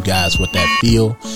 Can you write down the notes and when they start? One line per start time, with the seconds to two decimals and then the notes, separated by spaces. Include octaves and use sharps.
0.15 F7
0.55 C#6 A#6 C#7 F#7